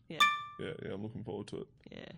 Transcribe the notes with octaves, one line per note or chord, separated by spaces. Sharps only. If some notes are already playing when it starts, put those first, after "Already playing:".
D6 A6 D7